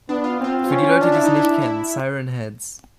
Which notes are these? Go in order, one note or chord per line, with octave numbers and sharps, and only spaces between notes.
B3 D4
F4
C4 F4
F4
C#4
D4 F4
E4
D#4
E4
E4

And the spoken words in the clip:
für die Leute, die es nicht kennen, Siren Heads